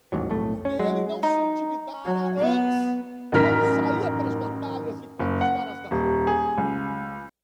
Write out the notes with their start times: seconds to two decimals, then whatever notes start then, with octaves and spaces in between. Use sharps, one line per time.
0.12 A1 D#2 G#2 F#3
0.29 B1 F2 A2 A3
0.65 C#4
0.79 F#3 G#3
1.23 D#4
2.05 F#3
2.39 B3
3.32 A1 F#2 D#3 A#4 F6 B6
5.19 F#1
5.41 F#5
5.91 D#1
6.27 G#4
6.58 C#2